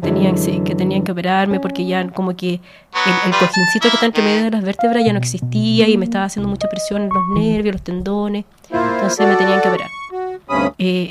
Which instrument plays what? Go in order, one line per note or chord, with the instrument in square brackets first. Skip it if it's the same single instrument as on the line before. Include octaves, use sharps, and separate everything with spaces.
[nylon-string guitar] F#2 D3 E3 F#3 G#3
C#4
[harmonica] F#3 B3
G3 F4 B4
A5
A#3 E4 E5
D#3
[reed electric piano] F5
B2
B2
A#3
C2
D#5
C#6
E3
[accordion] A#3 E4 F4 C5
F#4 A4 D5
C#6
F#4
D2 G2 C3 C#4 B5 D#6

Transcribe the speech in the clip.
tenían, sí, que tenían que operarme porque ya como que el, el cojincito que está entre medio de las vértebras ya no existía y me estaba haciendo mucha presión en los nervios, los tendones. Entonces me tenían que operar. Eh,